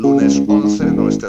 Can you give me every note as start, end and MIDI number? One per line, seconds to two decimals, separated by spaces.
0.03 0.15 49
0.20 0.31 37
0.34 0.42 37
0.47 0.58 44
0.63 0.74 44
0.80 0.91 27
0.96 1.14 32